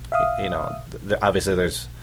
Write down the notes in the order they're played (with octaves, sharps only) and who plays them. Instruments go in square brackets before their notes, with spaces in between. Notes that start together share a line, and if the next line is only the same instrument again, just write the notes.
[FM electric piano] E5 F5 D#6